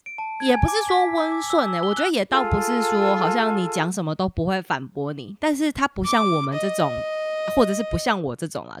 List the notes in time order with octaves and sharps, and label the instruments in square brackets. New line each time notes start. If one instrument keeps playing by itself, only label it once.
[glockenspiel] D7
A5
G#6
G#5
D6
B6
E6
D6
E6
E6
G7
F#6
[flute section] F4 G#4 A4
[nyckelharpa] D6
D#5